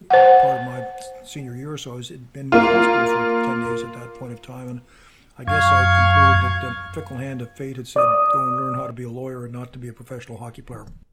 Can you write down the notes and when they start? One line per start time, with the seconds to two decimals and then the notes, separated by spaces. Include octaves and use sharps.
0.10 C5 F#5
2.52 A#3 F4
5.47 F#2 F5 C#6 G#6
7.96 D5 D#6